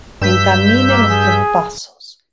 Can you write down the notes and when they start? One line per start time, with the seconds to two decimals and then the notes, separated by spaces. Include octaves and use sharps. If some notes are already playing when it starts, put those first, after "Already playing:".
0.21 G2 E6 G6 B6
0.90 A#3
1.10 G#4